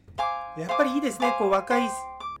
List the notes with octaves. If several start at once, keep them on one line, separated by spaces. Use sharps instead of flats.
C5 F5 G#5 D6
C5 F5 G#5 D6
C5 F5 G#5 D6
C5 G5 D6
D6